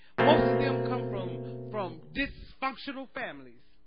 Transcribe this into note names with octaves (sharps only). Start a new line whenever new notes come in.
B2 A3 A#3 C4